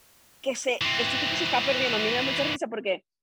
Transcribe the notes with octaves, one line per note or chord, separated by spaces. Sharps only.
E3 C4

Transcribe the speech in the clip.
que se, este tipo se está perdiendo. A mí me da mucha risa porque